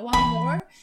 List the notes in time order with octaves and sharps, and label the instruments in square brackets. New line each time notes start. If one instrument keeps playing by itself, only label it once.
[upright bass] E3 [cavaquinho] B5